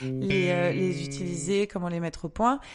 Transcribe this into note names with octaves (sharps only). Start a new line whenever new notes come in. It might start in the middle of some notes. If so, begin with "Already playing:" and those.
Already playing: C3
C#3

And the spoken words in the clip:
les euh, les utiliser, comment les mettre au point.